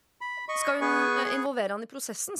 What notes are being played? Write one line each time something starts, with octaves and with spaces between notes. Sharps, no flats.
B5
D#5 C#6
B3 G#4 B4 G#5 C#6
G#4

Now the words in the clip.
Skal hun eh, involvere han i prosessen?